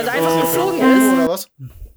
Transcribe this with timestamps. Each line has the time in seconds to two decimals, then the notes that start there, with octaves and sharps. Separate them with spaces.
0.15 E3
0.81 C4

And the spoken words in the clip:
Also einfach geflogen ist. Oder was?